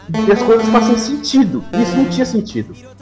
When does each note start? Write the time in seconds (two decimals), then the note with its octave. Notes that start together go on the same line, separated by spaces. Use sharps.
0.14 A3
0.36 B3
0.59 A3
1.73 F3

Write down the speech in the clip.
que as coisas façam sentido. E isso não tinha sentido.